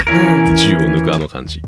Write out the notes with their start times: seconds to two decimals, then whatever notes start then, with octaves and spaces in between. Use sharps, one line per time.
0.07 E3 C#4 E4 A#4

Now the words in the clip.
銃を抜くあの感じ。